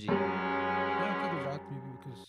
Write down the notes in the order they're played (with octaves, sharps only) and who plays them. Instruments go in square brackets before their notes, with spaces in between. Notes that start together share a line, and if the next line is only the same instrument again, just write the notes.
[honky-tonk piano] F#2 G3 [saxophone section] G#3 B3 C#4